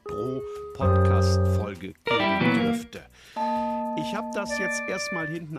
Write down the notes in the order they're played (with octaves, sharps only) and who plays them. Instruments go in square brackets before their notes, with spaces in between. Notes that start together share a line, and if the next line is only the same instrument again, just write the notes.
[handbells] G#4
[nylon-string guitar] F#2 [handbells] G4 C5 D#6
[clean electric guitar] A#4 D5
G3 E4 G4
A#2 E3 F#3 B3
A#3
[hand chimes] A#3 D#5 A5
[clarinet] D5